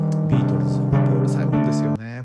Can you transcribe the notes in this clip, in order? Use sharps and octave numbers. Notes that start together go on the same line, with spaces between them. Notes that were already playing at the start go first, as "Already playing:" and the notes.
Already playing: D#3 G3 D4
C3 D#3 G3 D4
C3 D#3 G3 D4
D3 A3 D4